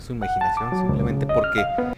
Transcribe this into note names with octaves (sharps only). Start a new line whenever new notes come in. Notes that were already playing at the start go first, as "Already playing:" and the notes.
F#5
A5
D6
F#3
C#2
C#3
D#5
F6
F5
B3